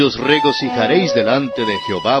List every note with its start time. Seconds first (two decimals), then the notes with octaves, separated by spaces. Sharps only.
0.23 A5
0.65 B3
1.04 C#5
1.57 B5